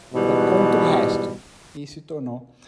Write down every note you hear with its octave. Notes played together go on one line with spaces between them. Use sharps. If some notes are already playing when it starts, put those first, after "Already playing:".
G#2 B2 E3 G3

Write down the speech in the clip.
é, conta o resto e se tornou